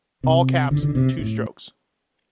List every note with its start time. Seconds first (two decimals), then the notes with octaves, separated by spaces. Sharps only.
0.24 C3
0.71 D3
0.83 D3
0.95 C3
1.19 A2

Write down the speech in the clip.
all caps two strokes.